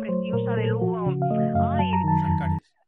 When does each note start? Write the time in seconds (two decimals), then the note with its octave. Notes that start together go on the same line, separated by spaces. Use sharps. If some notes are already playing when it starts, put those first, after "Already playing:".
Already playing: A3 C#5
0.09 F#3 C5
0.33 A#2 A#4
0.57 A#2 A4
0.81 F3 F#4
1.06 C#3
1.22 F5
1.31 A3 D#5
1.55 F#2 F5
1.79 F#3 A5
1.93 A#5
2.04 D#3 A5
2.28 F2